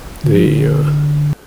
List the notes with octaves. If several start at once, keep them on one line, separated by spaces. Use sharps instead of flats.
D3
F3
D3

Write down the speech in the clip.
the, uh,